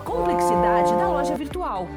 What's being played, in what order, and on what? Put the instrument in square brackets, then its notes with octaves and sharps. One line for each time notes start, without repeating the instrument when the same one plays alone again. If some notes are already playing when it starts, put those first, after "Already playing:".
[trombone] F3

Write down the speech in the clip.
complexidade da loja virtual